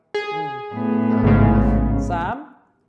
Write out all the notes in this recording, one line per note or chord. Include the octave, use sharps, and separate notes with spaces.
G#4
A2 B3
A1 G#2 C#3